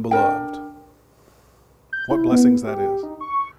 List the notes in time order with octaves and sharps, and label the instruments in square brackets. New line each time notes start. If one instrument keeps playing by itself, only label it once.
[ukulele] D4 A#4 G5
[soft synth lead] G6
E4
B3
G4
D#4
C#6